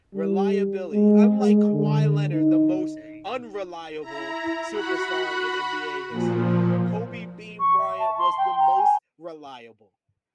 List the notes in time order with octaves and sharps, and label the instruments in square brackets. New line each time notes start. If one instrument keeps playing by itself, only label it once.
[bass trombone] G3
G#3
G#3
D3
D#4
[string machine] E4 A#5
F#4 F#5 B5
A#2 F3
[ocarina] C#6
E5
A5
C6
G5
A#5
G#5